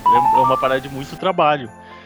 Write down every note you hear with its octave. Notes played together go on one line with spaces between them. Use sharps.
B5
G#5
A5
A#5
D6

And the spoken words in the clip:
É, é uma parada de muito trabalho.